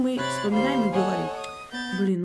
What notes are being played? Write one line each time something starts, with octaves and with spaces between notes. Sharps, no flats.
C3 C#5 B5 F#6 G#6 A6
D#2 G3 C5 F5 B5 G6
A4 C#5 D#5 F#5 G#5
D#6
B3 G6 A6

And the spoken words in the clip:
мы вспоминаем и говорим, блин,